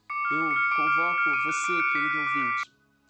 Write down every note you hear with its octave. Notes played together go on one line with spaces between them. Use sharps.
D6 C#7
F6
C#7
D6
C#7
F6
D6 D7
F6
D6
F6
D6 D#7
F#6
D6 D7
F#6 C#7
D6 B6
F#6
D6
F#6